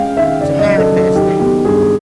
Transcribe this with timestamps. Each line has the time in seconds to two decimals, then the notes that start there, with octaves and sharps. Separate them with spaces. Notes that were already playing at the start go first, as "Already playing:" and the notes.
Already playing: G#3 C#4 F5 G5
0.17 D#3 E5
0.41 C#3 D5
0.59 D#5
0.66 F#3
0.78 A4
0.91 F#3
0.96 A4
1.15 D#3 G4
1.40 B3 G4
1.65 G2 G#4